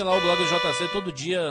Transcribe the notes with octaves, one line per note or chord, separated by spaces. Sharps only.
B4 D5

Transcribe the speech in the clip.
lá o blog do JC todo dia,